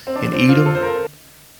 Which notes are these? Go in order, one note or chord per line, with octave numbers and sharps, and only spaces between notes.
C4
D4
C4
F4
A4
C5
A#4